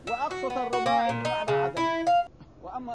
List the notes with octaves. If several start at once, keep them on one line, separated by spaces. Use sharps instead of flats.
E5
F#4
B3
F#4
A#3
A#2
D#4
C#3
E4
F5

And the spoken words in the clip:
وأقسط الرباعي بمعنى عدل. وأما